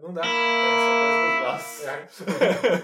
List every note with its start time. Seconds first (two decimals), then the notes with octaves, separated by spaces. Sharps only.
0.24 A#3 E4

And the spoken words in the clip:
Não dá. É, só dois meus braços. É.